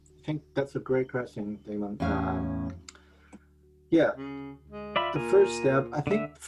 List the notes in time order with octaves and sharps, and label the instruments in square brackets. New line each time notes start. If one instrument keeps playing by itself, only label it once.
[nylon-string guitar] E2 A2 C#4 F5
[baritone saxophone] C#3
G#3
[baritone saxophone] F4 [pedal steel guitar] D5 E5 B5
[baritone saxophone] A#2 [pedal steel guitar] A#4 G#5
[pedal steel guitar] D3 E5